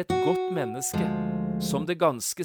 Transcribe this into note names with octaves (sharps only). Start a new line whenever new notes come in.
F#4
D2 F3 G#3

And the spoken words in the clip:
et godt menneske, som det ganske